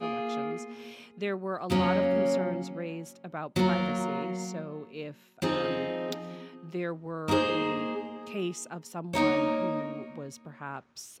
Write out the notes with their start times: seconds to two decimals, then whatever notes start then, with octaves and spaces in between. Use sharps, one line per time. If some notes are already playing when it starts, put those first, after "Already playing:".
Already playing: A#3 F4 G#4
1.70 C#3 F#3 A#3 C#4
3.56 F#3 A#3 F4 A#4
5.42 F3 C4 D#4 G#4
7.28 A#3 D#4 G#4 C5
9.13 A#3 D#4 A#4 C#5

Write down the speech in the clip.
elections. There were a lot of concerns raised about privacy. So if um, there were a case of someone who was perhaps